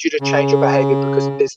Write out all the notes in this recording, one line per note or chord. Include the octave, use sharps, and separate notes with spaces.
C#3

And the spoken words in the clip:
you to change your behavior because of this